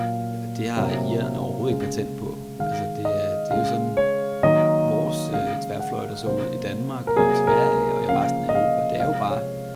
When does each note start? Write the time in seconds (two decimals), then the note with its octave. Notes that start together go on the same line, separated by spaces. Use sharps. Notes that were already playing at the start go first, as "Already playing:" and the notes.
Already playing: A#2 F#3 A#3 F5
0.77 C3 F#3 A#3
1.69 C#3 G#3
2.59 D#3 G#3 F5
3.05 D#5
3.51 C#3 G#3 F5
3.97 C#5
4.43 D#3 F#3 A#3 D#5
5.34 C#3 G#3 F5
5.79 F#5
6.26 C3 F#3 A#3 C5
7.07 A#4
7.17 C3 F#3 A#3 G#4
7.47 A#4
8.08 C#3 F3 A#3 F5
8.49 D#5
8.55 F5
9.00 C3 F3 G#3 F5
9.30 C#5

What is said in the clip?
det har irerne overhovedet ikke patent på. Altså det er, det er jo sådan, vores øh, tværfløjter så ud i Danmark og i Sverige og i resten af Europa. Det er jo bare,